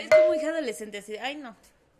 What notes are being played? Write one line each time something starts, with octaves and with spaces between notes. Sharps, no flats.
D#5